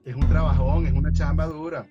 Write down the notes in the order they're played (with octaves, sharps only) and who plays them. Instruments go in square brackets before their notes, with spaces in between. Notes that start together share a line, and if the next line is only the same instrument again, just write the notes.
[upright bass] D#1 E2